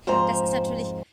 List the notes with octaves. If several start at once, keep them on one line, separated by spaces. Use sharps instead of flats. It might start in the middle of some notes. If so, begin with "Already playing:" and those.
F2 G#2 C5 A#5